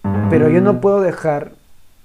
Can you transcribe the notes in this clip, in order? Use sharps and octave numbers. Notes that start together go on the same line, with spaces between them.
G2
G#2
G2
B2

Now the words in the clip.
pero yo no puedo dejar